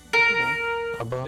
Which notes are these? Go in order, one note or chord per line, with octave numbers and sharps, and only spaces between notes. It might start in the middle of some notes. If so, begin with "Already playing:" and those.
A#4